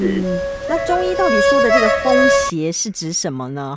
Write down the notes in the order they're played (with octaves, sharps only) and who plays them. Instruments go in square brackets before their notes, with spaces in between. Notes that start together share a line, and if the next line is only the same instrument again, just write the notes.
[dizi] C#5
C#5
E5
C#5
B4
C#5
C#5
E5
D#5
C#5
C#5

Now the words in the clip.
嗯，那中医到底说的这个风邪是指什么呢？